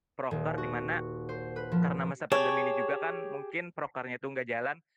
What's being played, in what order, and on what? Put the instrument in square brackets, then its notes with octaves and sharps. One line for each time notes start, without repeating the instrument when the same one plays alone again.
[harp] D#1
F#4
C5
B4
F3
[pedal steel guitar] G4 G#4 A5 [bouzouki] C#5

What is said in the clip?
proker di mana karena masa pandemi ini juga kan mungkin prokernya itu nggak jalan,